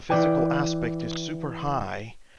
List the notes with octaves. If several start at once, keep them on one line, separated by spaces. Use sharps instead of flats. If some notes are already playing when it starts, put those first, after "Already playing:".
E3 D5 G5